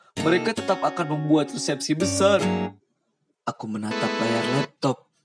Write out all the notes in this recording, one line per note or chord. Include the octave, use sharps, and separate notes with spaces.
C3 A#3 D#4 A4
C#4 F#4
G2 C#4 D5
G2 F#3 G3 A#3 E4 G#4
G#3 A3 B3 E4 A4 B4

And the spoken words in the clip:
Mereka tetap akan membuat resepsi besar. Aku menatap layar laptop,